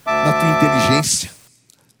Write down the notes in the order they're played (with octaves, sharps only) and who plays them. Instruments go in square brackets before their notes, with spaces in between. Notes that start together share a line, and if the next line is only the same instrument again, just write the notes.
[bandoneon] D2 E5 A5 D6